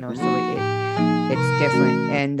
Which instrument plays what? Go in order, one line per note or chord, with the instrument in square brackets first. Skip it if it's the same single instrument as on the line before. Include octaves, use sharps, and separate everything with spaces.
[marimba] F3 A#3 D#4 [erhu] F#4
[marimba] A2 [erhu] G4
[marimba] F3 A#3 D#4 [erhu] G#4
[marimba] C3 [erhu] A#4
[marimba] E3 A3 C#4 F#4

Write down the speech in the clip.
know, so it, it it's different. And